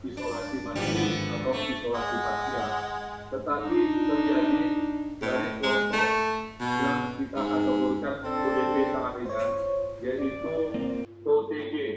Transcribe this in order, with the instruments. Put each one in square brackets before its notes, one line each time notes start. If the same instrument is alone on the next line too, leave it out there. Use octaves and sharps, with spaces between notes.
[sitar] D4
[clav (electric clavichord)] G#1 F3 D4 [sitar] G3 B3
[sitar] D3 B3
A3
[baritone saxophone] G#3 [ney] F#5
[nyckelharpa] D4 D#4
[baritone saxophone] A2
G#3
A3
B2
G#2
[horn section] C4 D4 A4
[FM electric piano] C5 C#5
[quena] D5
[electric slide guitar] A#3 C4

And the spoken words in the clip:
isolasi mandiri atau isolasi parsial, tetapi terjadi dari kelompok yang kita kategorikan ODP sangat ringan, yaitu OTG,